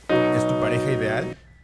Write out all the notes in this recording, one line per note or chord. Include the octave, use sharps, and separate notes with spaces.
B2 F#3 D#4